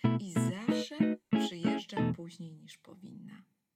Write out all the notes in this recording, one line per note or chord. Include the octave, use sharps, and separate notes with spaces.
B2 A3 E4
B2 A3 E4
A3 D#4 F#4 B4 D#5
A3 D#4 F#4 B4 D#5
A3 C#4 E4 G#4
A3 C#4 E4 G#4
E2 B2 A3 D#4 A4